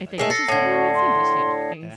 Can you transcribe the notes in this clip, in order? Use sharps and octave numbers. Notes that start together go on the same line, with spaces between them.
D#3 G#3 A3
A4 A#6 C7 C#7
A2 D3 A5 G#6
F#4
C6